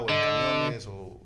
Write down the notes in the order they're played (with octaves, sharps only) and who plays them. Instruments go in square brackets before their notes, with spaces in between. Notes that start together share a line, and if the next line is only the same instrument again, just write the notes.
[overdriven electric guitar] D3 [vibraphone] D#5